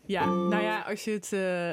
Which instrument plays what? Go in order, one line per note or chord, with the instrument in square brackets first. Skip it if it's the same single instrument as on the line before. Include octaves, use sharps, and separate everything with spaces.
[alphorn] F3 [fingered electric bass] F#3 C#4 [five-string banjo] A4 [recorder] D6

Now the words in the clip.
Ja, nou ja, als je het...